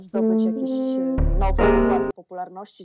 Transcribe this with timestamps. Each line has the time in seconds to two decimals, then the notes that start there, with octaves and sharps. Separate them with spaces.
0.14 A3
0.56 C4
1.18 D1
1.58 C3 G#3 A#3 A#4